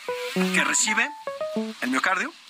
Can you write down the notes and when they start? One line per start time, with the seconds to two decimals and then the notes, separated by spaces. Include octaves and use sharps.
0.08 B4
0.36 F#3
0.59 B5
0.88 A5
1.27 C#5
1.41 D#5
1.56 A3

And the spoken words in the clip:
que recibe el miocardio,